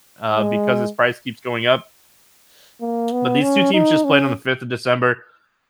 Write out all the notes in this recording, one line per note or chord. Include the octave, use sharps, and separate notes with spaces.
G#3
A#3
B3
C#4
D#4
C#4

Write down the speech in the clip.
uh, because his price keeps going up. But these two teams just played on the 5th of December.